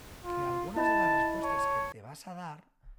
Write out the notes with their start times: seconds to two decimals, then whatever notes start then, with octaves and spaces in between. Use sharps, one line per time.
0.25 F4
0.76 E4 D#5 A5 B5
1.44 C#5 A5